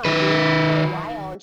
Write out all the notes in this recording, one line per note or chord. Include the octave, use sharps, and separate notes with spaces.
D#3 B4